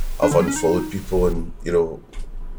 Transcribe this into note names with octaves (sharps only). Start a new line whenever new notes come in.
D4
D3
F#3
C#4
D#4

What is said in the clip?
I've unfollowed people and you know,